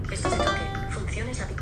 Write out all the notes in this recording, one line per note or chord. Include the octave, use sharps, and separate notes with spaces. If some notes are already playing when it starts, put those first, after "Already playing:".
F#4
F5
D5
G4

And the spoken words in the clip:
Gestos de toque. Funciones.